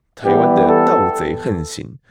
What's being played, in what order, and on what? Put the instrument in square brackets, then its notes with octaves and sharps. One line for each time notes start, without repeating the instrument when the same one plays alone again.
[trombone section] E3 G3 B3 G4
A4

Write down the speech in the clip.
台湾的盗贼横行，